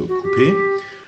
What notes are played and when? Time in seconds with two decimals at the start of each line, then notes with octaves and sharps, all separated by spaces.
0.08 F#4
0.23 G4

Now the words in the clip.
coupé.